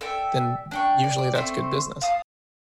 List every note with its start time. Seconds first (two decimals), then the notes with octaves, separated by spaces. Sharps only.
0.01 A4 D5 E5 G5
0.71 D4 G5 C#6
1.04 D5
1.18 D5
1.35 A3 C4 C5
2.02 F5 A5 D#6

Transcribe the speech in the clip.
then usually that's good business.